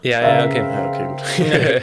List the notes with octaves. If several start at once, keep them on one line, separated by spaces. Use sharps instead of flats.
C#3 C4 A#4 B4 E5 F5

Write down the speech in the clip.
Ja, ja, okay. Ja, okay, gut.